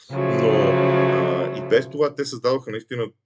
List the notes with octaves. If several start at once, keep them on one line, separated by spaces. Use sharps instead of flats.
C#3 F3 F#3 A3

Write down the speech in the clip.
Но и без това те създадоха наистина